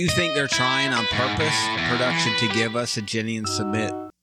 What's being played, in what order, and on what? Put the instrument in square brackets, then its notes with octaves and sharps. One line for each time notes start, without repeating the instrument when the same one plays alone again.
[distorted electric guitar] D#5
E4
B4
G#2
A2
E2
E3
B4
G4
[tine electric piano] G2 E6 [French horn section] D#4 F#4